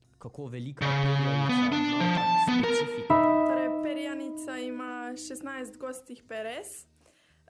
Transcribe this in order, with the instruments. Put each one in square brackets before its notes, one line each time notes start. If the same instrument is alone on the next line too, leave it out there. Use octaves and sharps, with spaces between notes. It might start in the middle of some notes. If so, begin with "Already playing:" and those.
[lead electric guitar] C#3
B3
D4
F3
A5
B3
A#4
[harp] D#4 E5 B5